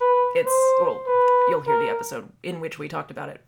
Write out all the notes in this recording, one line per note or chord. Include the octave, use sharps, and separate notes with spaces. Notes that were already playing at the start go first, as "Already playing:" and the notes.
Already playing: B4
C5
B4
A#4